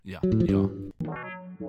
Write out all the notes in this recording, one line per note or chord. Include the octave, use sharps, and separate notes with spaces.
F#3
A2
F3
G2